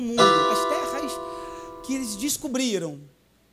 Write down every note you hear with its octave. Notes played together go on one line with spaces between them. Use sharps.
E4 F4 G4 B4 E5 F5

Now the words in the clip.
Mundo, as terras que eles descobriram.